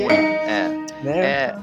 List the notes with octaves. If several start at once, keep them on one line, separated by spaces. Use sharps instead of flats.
D#4 C#7